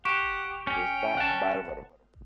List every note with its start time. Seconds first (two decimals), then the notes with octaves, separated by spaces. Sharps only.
0.05 G4 F#5 C#6 D7 E7
0.67 C#4 G5
1.17 F#5 A5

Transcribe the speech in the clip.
Está bárbaro.